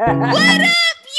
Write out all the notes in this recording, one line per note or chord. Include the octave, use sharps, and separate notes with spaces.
C#3 E3
F#3 A3 C#4